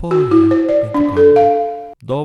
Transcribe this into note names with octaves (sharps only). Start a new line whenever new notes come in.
F#4
E4
C5
D5
D4
A4
F5